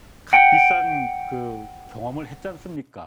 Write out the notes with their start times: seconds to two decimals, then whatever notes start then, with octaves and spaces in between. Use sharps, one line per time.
0.33 F#5 G5